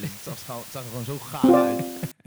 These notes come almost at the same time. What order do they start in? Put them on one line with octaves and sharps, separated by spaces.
C4 F4 D5